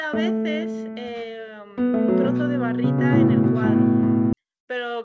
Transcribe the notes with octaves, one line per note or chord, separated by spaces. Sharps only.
A3
B3
A3
F#3
B2
C#3
B2
A2
A2
B2
A2
B2
A2